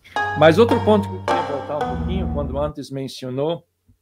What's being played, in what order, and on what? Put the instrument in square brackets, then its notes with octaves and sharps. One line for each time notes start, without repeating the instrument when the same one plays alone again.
[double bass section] G2 [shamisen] G#4
[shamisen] F4 A#4
C4 D4 D5
[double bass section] A#1 D#2 E3 [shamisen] B3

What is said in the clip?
Mas outro ponto que eu queria voltar um pouquinho, quando antes mencionou